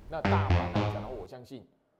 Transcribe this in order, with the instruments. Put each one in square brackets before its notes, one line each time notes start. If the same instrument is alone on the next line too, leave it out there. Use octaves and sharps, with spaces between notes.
[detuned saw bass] G2
F2
G#2